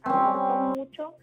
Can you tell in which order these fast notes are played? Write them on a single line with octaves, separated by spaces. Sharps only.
C4 C#4 G3